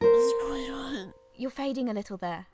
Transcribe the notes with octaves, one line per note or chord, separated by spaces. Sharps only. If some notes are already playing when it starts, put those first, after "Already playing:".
A#4 C5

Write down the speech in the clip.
what's going on? You're fading a little there.